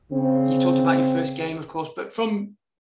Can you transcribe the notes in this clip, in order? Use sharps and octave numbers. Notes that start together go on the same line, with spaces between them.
C#3 C4